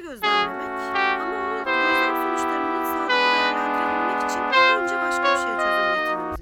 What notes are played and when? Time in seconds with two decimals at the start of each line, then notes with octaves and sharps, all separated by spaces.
0.22 A3 C#4 F#4 G#4
0.94 G4
1.66 B3 E4 G4 C5
3.08 G#3 B3 D4 B4
4.52 C4 F4 C5
5.23 C#5
5.59 D#5
5.95 A#3 D#4 F#4